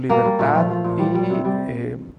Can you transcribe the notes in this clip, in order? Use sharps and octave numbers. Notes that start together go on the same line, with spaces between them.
G3 A#3
G3
A#2 A3
F3
F3
A#2
G3
G3
C3
G3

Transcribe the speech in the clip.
libertad y eh,